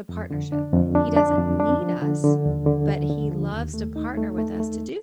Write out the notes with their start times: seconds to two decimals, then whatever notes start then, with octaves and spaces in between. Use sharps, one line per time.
0.09 F2
0.31 D3
0.52 D4
0.73 F2
0.95 D4
1.16 D4
1.38 F2
1.60 D4
1.81 F3
2.02 D3
2.24 D3
2.46 D#2
2.67 D3
2.89 D3
3.10 D3
3.31 F3
3.53 D#2
3.74 A3
3.96 D#4
4.17 A3
4.38 A3
4.60 A3